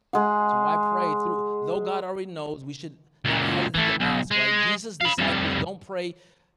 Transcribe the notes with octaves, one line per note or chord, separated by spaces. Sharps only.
G#3 F#5
C#2 A#2
E3 A3
B1
G#3
F5 B5
F2 G3